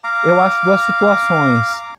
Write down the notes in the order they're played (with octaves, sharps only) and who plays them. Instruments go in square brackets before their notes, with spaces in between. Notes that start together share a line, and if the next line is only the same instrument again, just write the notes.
[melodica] F5 A#5 D6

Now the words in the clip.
Eu acho duas situações.